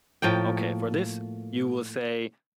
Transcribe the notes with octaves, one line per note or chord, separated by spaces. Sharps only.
A2 F3 A#3 G5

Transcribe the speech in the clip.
？Okay, for this you will say